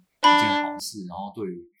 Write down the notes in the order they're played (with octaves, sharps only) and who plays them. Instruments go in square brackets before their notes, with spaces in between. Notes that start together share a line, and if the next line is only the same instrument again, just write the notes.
[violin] D4 [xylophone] B5